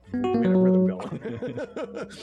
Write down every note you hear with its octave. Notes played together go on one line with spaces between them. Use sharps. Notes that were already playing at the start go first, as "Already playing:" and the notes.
B3
F#4
A#3
F#3
F#3